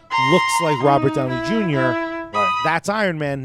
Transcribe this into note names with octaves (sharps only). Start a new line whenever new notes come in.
A#5 C6
D#4
E4
E4
B5 D#6